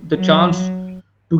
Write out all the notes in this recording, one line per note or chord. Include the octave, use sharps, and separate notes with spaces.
F#3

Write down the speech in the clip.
the chance to